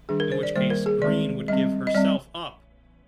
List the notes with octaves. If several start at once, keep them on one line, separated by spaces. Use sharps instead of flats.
D#3 G3 D4 G#4
A#4
C5
D5
D#3 G3 A#3 C5
A#4
G#4
D#3 G#3 C4 D5
G3 C4 D#5
D#5
G3 C4 D5